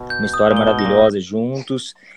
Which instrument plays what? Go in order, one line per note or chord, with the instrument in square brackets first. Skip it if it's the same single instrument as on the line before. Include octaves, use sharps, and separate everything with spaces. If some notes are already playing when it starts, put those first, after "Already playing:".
Already playing: [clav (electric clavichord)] B2
[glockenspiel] G6
D#6
[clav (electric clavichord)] A#2
[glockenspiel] G7
[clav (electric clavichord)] B2
[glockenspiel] A#6
[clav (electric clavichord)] A#2